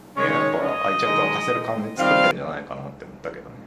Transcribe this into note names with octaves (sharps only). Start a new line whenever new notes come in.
D#3 G#3 C#4 C#5
D#5
D#3 G#3 D#4
D#3 G3 C4 F4 F5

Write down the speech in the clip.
ややっぱ愛着沸かせる感じ作ってんじゃないかなって思ったけどね。